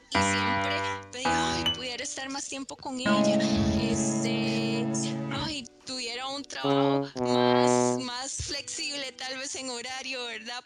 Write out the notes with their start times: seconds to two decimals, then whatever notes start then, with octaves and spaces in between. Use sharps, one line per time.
0.15 G2
1.25 E2
1.66 F#7
3.06 A2 C#3 G#3
6.64 C#3
7.17 B2